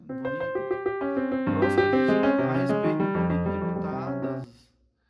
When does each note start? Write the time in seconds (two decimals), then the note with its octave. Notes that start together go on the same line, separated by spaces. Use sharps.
0.09 C4
0.25 C5
0.40 C5
0.55 G4
0.71 G4
0.86 G4
1.01 C#4
1.16 C4
1.31 C4
1.47 G2
1.62 G4
1.78 G4
1.93 C4
2.08 G#3
2.23 C#4
2.38 C3
2.54 C#4
2.69 G#3
2.84 D#3
3.00 G3
3.15 F2
3.30 F2
3.46 G3
3.61 F2
3.76 G3
3.91 C3
4.06 C#4
4.22 C3